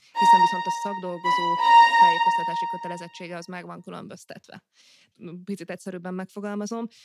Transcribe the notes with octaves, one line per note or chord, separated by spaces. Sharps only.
A#5
B5
A#5